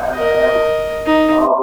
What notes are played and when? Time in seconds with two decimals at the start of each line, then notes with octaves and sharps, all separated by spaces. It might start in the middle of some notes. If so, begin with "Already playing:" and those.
0.15 A#4 D#5
1.06 D#4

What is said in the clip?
على ذلك. رواه